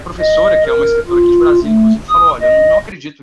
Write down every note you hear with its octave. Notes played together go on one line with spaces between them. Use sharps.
D#5
A#4
F4
A3
D#6
D#5